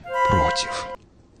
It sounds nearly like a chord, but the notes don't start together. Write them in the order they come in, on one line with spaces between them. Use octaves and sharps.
F5 C5 B5